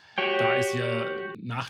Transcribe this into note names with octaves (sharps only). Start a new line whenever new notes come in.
F#4 G4 C#5 G5